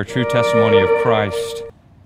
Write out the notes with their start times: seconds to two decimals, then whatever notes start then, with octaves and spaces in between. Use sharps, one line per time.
0.12 A#4 D5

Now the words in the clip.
a true testimony of Christ